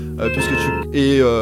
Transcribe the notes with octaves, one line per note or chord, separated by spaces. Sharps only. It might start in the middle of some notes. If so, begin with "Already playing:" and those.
C5 E7
F#1 C#2 B2 F4 A4 A#5